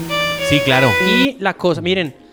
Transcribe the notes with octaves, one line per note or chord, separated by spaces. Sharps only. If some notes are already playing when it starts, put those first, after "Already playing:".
Already playing: E3
D5
C#5
B4
F#3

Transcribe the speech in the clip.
Sí, claro. Y la cosa, miren,